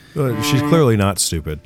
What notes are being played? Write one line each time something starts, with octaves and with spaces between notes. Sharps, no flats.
D3